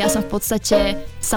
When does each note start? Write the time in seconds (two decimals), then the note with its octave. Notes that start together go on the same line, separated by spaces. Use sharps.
0.01 D#3 C#4 A#4 D#5
0.72 D#3 C#4 A#4 D#5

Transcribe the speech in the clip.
ja som v podstate sa